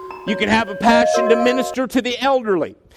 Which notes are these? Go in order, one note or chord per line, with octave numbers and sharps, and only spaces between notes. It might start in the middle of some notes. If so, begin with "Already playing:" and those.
Already playing: F#4
A#5
C#5
C#5
F5
D#5
F#4 A#4 C#5 F5
D#5
F5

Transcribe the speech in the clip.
You can have a passion to minister to the elderly.